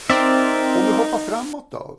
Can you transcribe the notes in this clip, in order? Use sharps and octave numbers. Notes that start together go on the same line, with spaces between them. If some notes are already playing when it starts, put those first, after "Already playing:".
C4 D#4 A#4 D5 E5